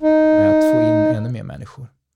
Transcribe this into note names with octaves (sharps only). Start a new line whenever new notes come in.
D#4